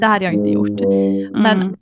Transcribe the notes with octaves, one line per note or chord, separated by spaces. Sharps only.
G#2
G2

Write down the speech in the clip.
det hade jag inte gjort. Men, Mm.